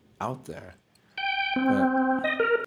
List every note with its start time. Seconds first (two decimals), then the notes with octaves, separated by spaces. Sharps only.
1.18 G5
1.56 C4
2.24 D#5
2.40 A#4